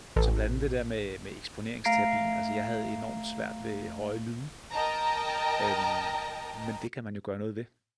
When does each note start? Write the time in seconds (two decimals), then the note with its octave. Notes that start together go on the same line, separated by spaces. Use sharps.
0.16 A1
1.85 A3 F5 A#5 A#6 C7 D7
4.71 A#4 D#5 G5 A5 A#5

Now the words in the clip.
Så blandt andet det der med, med eksponeringsterapien, altså jeg havde enormt svært ved høje lyde, øhm, men det kan man jo gøre noget ved.